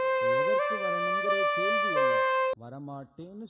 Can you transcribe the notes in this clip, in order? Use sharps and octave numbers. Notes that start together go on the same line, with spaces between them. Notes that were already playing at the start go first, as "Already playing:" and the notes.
Already playing: C5
D5
D5
C5